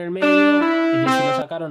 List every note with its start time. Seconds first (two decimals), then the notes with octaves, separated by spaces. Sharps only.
0.21 D4
0.60 E4
1.05 C4